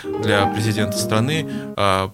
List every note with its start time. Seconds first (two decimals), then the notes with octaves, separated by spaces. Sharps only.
0.04 D#3 G4
0.13 G#4
0.22 D#3 A#4
0.32 G#5
0.40 G3 G5
0.59 G3
0.77 G3 D#5
0.96 A#2
1.14 G#3
1.33 C#3
1.51 G#3